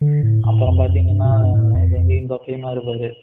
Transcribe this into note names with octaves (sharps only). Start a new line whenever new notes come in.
D3
A2
A2
F2
F2
G2
B2
A2
G2
A2
F2
F2